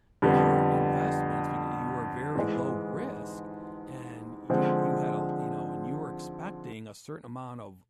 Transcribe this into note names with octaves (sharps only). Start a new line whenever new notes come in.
F2 D3 G3 B3
G#2 E3 G#3
D3 F3 G#3 C4